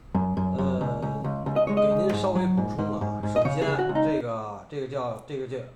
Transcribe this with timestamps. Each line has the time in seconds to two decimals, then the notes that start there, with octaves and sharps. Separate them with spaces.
0.15 F#2
0.37 F#2
0.58 F#2
0.81 C#2
1.02 C#2
1.24 C#2
1.46 C#2
1.56 D#5
1.67 G#3 C#5
1.77 D#5
1.91 C#2
2.13 G#2
2.35 F#3
2.57 G#2
2.79 G#2
3.01 G#2
3.23 G#2
3.36 D#5
3.45 C#3 C#5
3.62 G#4
3.68 C#3
3.79 F#4
3.89 C#2
3.95 D#4